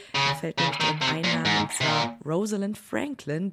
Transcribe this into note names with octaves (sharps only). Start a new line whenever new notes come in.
C#3
C#3
D#3
C3
A#2
G#2
C3
A#2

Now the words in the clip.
Da fällt nämlich direkt ein Name und zwar Rosalind Franklin.